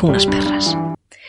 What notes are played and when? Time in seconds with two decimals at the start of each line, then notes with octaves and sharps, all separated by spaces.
0.09 G3
0.28 G2
0.46 G2
0.66 E3